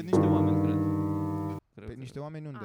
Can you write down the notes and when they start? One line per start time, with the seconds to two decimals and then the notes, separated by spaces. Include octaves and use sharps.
0.13 G2 D3 D#3